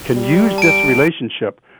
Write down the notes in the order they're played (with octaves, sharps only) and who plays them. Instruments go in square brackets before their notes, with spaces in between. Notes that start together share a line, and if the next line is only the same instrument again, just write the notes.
[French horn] G3
[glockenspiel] A5 D7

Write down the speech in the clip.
can use this relationship